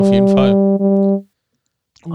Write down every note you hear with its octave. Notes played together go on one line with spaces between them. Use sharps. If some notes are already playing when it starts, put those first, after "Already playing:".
Already playing: G3
G3